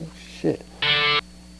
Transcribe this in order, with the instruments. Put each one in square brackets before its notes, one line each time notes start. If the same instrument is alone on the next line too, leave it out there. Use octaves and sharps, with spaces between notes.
[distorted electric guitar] D3